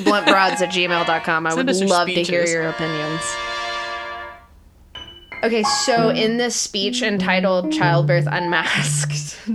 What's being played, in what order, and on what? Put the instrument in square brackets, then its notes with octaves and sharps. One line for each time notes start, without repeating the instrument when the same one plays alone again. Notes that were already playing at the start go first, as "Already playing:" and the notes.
[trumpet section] A#3 G#5
F4 F#4 A#4 D5 E5
A#3 E4 F4 D5 F5
[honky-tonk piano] F#7
C7
G#5 C#6 D6 G#6
E3 B3
[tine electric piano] B3
F#3
D#4
D3
A5
D3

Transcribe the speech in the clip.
bluntbroads at gmail.com. I would love to hear your opinions. Okay, so in this speech entitled Childbirth Unmasked,